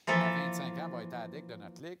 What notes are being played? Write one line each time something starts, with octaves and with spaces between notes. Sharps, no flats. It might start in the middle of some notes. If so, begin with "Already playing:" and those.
E3 F3 A#3 A4 E5